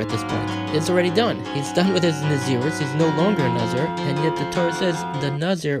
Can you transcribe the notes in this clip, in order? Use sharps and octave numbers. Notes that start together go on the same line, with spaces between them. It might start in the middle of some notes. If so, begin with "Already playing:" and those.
Already playing: G#2
F#3 A#3
G#2 B3
F#3 C#4
G#2
F#3
G#2
F#3
G#2 C#4
F#3
G#2 A#4
F#3
G#2 B4
F#3
G#2 B4
F#3
F2 A#4
F3
F2
F3
F2
F3
F2
F3
F2 F#4
F3
F2
F3